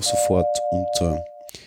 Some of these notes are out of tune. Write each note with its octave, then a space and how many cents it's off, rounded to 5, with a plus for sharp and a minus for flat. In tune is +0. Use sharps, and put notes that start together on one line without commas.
D5 +20 F5 +25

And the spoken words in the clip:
sofort unter.